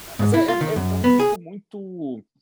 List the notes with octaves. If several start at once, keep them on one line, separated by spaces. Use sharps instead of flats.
G#2
E4
F4
D#3
F#2
B3
G#4